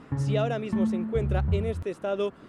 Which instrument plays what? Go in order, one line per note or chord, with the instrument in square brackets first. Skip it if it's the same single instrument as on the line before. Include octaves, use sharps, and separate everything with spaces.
[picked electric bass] C#3
A3
C#2
F2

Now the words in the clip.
si ahora mismo se encuentra en este estado,